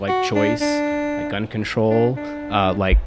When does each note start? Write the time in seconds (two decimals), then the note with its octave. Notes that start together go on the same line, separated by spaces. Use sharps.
0.08 F#4
0.36 D4
0.61 D4
1.90 D4
2.16 D4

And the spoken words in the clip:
like choice, like gun control, uh, like